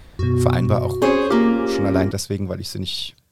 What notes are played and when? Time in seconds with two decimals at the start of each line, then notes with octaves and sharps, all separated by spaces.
0.19 F#2 B2 F#4
1.02 C4 C#4 G#4 C5 C#5
1.30 A#3 F4 G4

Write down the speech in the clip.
vereinbar, auch schon allein deswegen, weil ich sie nicht